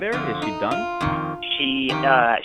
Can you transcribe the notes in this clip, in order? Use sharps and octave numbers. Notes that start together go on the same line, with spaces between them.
F2 D3 F3 F4
D#4
F4
F2 D#3
F2 D#3 G4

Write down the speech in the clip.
there? Is she done? She uh